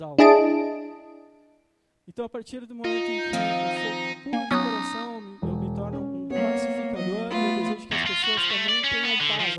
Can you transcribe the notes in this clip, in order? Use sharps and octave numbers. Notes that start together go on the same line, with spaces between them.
D4 E4 G#4 D#5 A5 D7
D#4 F4
G6
D#3 F3 C4 F5
D#4
D#4 A#6
A#3 G#5
F#3 B3 C#4 D#4 C#6 D#6 F#6
E1
C#4
A#3 B3 C#5
F#3 D#5
A3 B3 F4
E2
F4
F#4
F3
A3
D5
C#4
B3
D3
F3